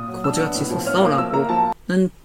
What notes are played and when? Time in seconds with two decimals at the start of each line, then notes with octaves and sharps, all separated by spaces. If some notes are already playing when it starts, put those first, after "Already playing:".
Already playing: A#2 D#6
0.08 F#3
0.24 D4 E6
0.39 B3
0.55 A2
0.71 F3
0.86 C#4 F6
1.02 A#3
1.18 F3 E6
1.33 A#3 A#5
1.49 F3 A5